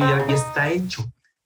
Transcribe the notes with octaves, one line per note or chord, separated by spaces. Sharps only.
C4
F#3
C#3
D#4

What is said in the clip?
Ya, ya está hecho.